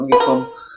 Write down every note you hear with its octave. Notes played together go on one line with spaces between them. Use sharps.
B4
A#4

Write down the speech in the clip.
angekommen.